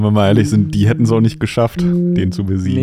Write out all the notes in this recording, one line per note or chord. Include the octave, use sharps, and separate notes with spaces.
D3
D#3
F3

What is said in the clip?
wir mal ehrlich sind, die hätten es auch nicht geschafft, den zu besiegen.